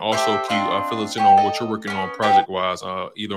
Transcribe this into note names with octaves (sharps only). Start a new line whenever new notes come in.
G4 A4 C5 E5
C4 D4 F4 D#5
G4 C#5
A4 D#5 A#5
B3 C#4
D#4 G4 B4 G5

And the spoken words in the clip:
also you uh, fill us in on what you're working on project wise, uh, either